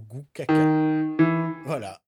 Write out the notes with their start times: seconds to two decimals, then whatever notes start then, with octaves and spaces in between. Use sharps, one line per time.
0.49 D#3
1.19 E3